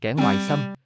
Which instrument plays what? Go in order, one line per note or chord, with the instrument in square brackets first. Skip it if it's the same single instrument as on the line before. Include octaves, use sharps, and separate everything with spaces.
[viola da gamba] G3 [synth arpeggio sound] C4